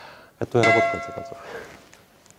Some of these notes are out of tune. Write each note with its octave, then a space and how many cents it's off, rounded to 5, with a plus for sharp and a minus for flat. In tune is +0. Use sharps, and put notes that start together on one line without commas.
C#5 -30 F5 -45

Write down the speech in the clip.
Это твоя работа, в конце концов.